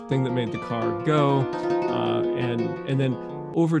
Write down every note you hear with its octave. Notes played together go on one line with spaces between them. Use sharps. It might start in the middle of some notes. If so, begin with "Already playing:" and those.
Already playing: A#3 G#4
F3 A#4
F3
F3 D#5
D5
B3 B4
D5
F3 F4
F3
B3 F4
D#4
B3
D4
F3 D#4
F4
F3 D#4
F#4
B3 F4
G#3
B3
F3
F3 F#4
F3
B3
G#3
D3